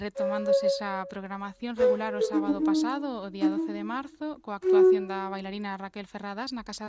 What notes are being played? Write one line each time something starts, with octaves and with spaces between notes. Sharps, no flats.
C#5
B4
A4
D#4
D4
D#4
D#4
E4
F#4